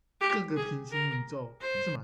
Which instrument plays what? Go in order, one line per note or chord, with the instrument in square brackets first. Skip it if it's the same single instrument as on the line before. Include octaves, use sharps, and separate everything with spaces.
[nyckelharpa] G4
G#4
A#4
C5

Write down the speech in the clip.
各个平行宇宙是吗？